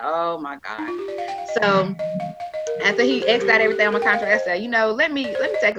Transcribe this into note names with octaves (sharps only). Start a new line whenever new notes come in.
D#4
F4
G4
D5
F5
G5
F5
D#5
D#5
F5
F5
D#5
A#4
A4
G4
G4
A4
C5
A#4
G4
G4
A4
A4
A#4
G5
F5
D#5
C5
D5
C5
D5
D#5